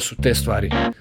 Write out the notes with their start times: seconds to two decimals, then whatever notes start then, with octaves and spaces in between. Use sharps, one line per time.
0.19 C#2
0.72 A#3 C#4 F4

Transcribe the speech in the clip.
su te stvari